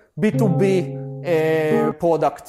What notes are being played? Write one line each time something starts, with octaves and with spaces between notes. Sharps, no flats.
C#3 C4
A#3 G#4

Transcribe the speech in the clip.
B2B product.